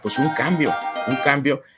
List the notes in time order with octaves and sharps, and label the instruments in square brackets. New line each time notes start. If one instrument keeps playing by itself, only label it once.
[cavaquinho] D#4 F5
G5
D#4 F5
D#4
D#4
G4 F5
G4
D#5
G4